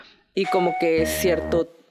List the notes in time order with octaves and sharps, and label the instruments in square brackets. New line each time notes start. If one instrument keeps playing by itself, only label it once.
[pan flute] F#5
[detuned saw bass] D#2 [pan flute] D#5